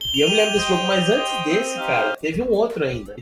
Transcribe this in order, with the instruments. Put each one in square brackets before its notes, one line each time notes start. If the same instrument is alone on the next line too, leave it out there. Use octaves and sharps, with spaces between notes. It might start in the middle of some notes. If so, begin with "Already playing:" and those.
[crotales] G7
F7
[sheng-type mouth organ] G4 [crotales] D#7
[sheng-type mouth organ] C5 D#5 G5
G4
C5 D#5 G5
C4
D#4 G4 C5 F5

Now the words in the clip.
E eu me lembro desse jogo, mas antes desse, cara, teve um outro ainda, que